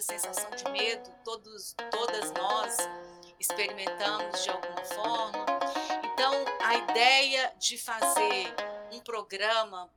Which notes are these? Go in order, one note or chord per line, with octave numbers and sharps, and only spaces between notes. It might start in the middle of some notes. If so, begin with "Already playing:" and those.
F3
F#3
G#3
B3
C#4
B3
A#3
G#3
F3
D#3
F3
B3
A#3
F3
F3
G#3
F3
D#3
F3
F#3
F3
F3
F#3
F3
D#3
F#3
F3
B3 D#4
C#4 F4
C#4 F4
D#4 F#4
D#4 F#4
F#4 A#4
G#4 B4
A#4 C#5
G#4 B4
F#4 A#4
A#4
F4 G#4
D#4 F#4
C#4 F4
B3 D#4
B3
A#3
G#3